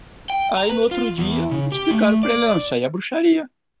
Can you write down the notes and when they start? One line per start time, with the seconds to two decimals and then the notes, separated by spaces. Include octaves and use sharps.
0.30 G5
0.57 A#5
0.70 B4
0.91 F4
1.18 E2
1.51 C#3
1.72 G4
1.91 A3
2.23 D5